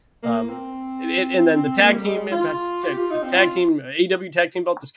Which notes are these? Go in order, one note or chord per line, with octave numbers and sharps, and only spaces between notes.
A#3
C4
A#3
G3
G#3
F4
G4
F4
D#4
C4
F4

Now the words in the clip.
Um, it, and then the tag team impact, the tag team, AW tag team belt just